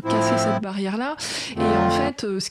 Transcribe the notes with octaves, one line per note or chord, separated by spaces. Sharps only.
A2 F3 C4 E4
F2 D3 A3 C4 F4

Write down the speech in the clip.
casser cette barrière là et en fait euh, ce